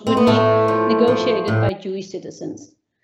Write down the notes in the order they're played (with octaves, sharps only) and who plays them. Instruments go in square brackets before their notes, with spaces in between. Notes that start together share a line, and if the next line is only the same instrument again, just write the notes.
[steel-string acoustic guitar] C4
B3
A2 A3
F3
F3
A2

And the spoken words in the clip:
were need, negotiated by Jewish citizens.